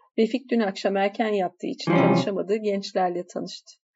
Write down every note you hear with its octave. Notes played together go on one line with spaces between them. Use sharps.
C3 E3 F3 G3 C#4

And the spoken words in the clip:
Refik dün akşam erken yattığı için tanışamadığı gençlerle tanıştı.